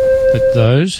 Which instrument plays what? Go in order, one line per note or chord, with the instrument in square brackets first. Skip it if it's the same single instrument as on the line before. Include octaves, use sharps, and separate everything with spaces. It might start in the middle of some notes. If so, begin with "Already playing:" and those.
Already playing: [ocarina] C5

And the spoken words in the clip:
that those